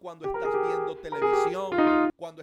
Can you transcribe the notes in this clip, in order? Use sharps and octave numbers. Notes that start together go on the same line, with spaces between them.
G4
A#4
G#4
G4
A#4
G#4
G4
F4
D#4
F4